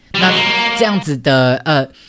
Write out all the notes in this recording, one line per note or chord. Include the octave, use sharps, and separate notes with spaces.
G3
G#3
F#3
A#3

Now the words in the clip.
那这样子的呃，